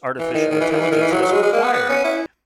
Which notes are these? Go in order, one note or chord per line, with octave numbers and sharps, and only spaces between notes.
E3
D#3
D#3
E3
D#3
E3
D#3
E3
F#3
F#3
G#3
G#3
A#3
B3
B3
C#4
E4